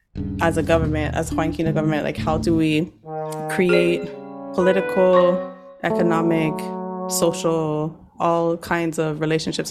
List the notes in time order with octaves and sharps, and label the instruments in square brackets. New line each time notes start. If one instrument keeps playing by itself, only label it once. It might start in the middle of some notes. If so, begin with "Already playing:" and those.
[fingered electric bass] D#1 G2 C#3
D#2 B2
D1 D4
D3 G#3
G#1 D2 A2
[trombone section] D#3
[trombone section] C4 [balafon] G#4 D5
[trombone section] C#3 G3 C#4
E2 D3 B4
[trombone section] F#3 C4 [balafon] C#5 C6 C#6
[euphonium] F#3 [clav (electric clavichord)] A3